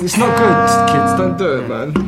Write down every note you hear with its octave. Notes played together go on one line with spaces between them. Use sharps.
G2 C3 A#3